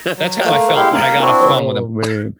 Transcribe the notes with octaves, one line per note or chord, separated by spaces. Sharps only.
F#3
A3 A#3
G#3 E4 G4 F5
A#3 A#4
C4 D4 E4 F#4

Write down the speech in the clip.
That's how I felt when I got off the phone oh, with him.